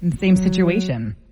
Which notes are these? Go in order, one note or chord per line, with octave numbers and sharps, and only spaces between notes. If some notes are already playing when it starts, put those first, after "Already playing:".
F#3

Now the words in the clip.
In the same situation.